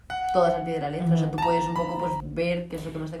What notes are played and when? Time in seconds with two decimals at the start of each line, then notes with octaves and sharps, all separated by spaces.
0.10 F#5
1.38 A5
1.42 A#5
1.76 B5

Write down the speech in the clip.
todas al pie de la letra. O sea, tú puedes un poco pues ver qué es lo que más te y